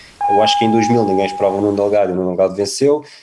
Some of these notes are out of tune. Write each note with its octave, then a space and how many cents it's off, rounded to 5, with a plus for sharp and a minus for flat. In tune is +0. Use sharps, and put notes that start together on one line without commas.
G#5 -30